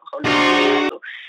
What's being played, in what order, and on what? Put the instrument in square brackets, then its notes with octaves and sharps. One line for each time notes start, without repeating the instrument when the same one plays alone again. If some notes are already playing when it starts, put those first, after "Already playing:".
[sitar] C3 G#3 [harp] D4 [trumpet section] D#4 F4 [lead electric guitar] F#4